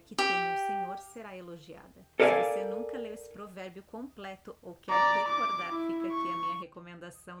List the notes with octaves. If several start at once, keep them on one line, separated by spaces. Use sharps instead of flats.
G4
A4 A#4 D5 D#5 F5 G#5
D5 A#5
D6
E4
C#6